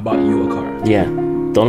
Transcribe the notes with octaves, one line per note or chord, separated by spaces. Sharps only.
G#3 C#4 F4
A#4
A#4
A#4
F4
D#3
F4
D#3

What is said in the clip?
bought you a car. Yeah. Don't